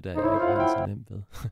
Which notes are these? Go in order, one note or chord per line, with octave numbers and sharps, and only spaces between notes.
D#4 C5
E4 C#5
C5
F4 F5
F#5
E4 G5